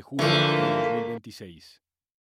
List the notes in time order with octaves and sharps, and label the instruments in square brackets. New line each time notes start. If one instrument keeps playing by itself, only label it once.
[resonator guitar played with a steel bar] D3 F3 [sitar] E3 A3 [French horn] A#3